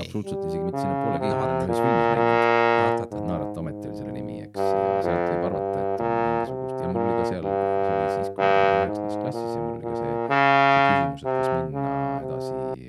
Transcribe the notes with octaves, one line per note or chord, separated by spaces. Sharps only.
G3
C#3
C3
A#2
A#2
G#2
G#2
G2
F2
G2
A#2
C3
A#2
G2
G2
G#2
A#2
A#2
C#3
C3
C#3
C3